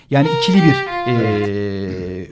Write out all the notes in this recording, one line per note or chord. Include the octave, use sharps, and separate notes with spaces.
A#4
G4
F4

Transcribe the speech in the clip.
Yani ikili bir evet.